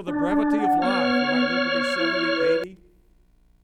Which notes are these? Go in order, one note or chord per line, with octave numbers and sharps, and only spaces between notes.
D4
F#5
B3 C#5 F6
E4
B4